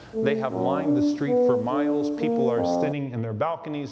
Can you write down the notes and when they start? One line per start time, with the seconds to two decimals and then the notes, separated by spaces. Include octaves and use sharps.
0.14 A3
0.51 F#2
0.84 D4
1.27 B3
1.70 D3
2.18 A#3
2.56 F2